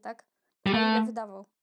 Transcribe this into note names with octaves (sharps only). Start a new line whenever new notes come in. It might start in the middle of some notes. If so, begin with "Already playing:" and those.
G3
A3